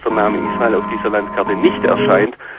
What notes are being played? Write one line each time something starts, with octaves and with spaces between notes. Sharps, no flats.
F#2
G#2
F#2
F#2
G#2
B2
C#3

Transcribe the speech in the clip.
der Name Israel auf dieser Landkarte nicht erscheint.